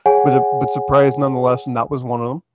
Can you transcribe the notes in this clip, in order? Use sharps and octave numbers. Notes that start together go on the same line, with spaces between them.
G#4 C#5 F#5 G#5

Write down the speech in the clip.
but but surprised nonetheless, and that was one of them.